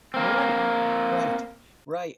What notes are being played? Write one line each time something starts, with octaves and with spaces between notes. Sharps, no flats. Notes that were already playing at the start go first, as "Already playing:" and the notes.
A#3 C4